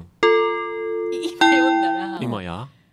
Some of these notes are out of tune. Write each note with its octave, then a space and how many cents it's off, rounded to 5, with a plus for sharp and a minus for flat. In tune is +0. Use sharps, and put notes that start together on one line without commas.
F4 +0 A4 +15
E4 +0 G5 +0